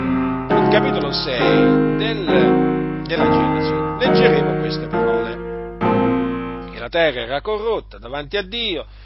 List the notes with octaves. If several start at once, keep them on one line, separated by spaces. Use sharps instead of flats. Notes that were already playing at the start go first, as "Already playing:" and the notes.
Already playing: F2 C3 F#3 C4
C#3 F3 G#3 D#4 F#4
D#3 G#3 C4 F4
D#3 F#3 C4 F#4
F2 D#3 A#3
D#3 F#3 A#3 D#4 F#4
F3 A#3 F4
A#2 F3 C4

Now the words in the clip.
il capitolo 6 del, della Genesi, leggeremo queste parole. Che la terra era corrotta davanti a Dio,